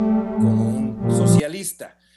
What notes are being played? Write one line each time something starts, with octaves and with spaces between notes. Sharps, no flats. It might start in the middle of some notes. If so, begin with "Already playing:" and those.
Already playing: G3 A3
A2
A#2 F3 G3